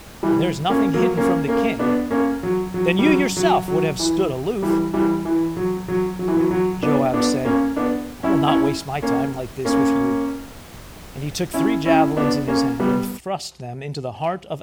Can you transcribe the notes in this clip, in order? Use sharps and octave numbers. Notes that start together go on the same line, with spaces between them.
E3 G3
A#3 C#4
F#3 A#3
A#3 C#4
A#3 C#4
B3 D4
A#3 C#4
F#3
F#3
G3
F#3
F#3
F#3
E3
E3 G3
E3 G3
E3
F#3
F#3
F#3
E3
F#3
F#3
B3 D4
B3 D4
A#3 C#4
B3 D4
C#4 E4
C#4 E4
A#3 C#4
A#3 C#4
C#4 E4
C#4 E4
B3 D4
A#3 C#4
G3 B3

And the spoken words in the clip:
and there is nothing hidden from the king, then you yourself would have stood aloof. Joab said, I will not waste my time like this with you. And he took three javelins in his hand and thrust them into the heart of